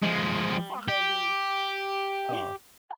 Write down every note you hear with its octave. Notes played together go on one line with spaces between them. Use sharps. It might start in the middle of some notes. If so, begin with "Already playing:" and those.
F3 G#3
G4